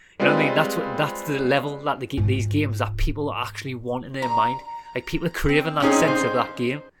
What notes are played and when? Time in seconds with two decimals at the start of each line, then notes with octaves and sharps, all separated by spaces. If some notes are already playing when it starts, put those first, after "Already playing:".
0.20 G3 G#3 C4 F4 B4
2.17 G#2 F4
4.22 A#5
5.49 C4
5.80 A#2 C4 C#4 D#4 G#4
6.08 C5